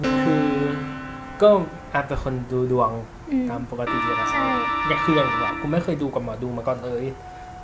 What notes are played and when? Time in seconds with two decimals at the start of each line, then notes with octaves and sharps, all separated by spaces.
0.03 D3 C4
3.87 D4 E4 D5 A#5